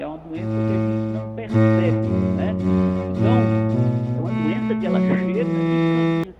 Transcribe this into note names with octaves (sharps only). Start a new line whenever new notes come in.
A2
A2
F#2
F#2
A2
B2
A3
F#3
E3